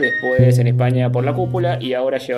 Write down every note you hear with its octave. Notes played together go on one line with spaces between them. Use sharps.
A#6
B2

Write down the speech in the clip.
después en España por La Cúpula y ahora llegó